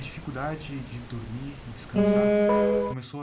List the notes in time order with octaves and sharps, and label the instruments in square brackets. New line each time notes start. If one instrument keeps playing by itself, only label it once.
[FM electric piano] G3 [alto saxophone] G#3
[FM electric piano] B4